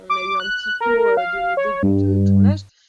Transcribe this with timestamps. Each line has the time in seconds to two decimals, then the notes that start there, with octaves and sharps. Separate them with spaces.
0.10 D6
0.40 F#6
0.81 A#4
1.17 F5
1.57 C#5
1.83 G2